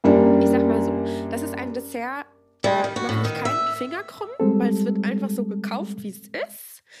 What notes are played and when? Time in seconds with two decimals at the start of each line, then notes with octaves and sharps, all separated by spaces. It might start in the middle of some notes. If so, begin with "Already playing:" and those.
0.04 F#2 G3 A#3 D4
2.64 G3
2.84 D#3
2.96 F#4
3.09 A2
3.25 D#3
3.45 E5
4.40 G3 G#3 C4 A4